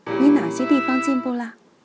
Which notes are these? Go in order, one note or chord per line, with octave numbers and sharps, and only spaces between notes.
A#2 G3 C#4 E4
E5